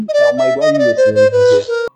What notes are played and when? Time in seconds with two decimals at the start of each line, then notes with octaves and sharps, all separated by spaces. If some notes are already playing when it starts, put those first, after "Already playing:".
0.08 D#5
0.13 D5
0.37 E5
0.60 D#5
0.74 D#5
0.78 D5
0.97 C5
1.15 C5
1.32 B4
1.67 A#4